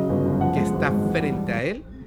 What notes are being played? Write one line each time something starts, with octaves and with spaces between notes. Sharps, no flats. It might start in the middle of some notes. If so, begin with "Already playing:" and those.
Already playing: C#3 F#3 D#5
G1
F#2
F3 F#5
G#3
G#1
G#2
E3
G3